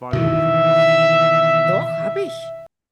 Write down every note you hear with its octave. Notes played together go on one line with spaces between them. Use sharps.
B2 D#3 E3 E5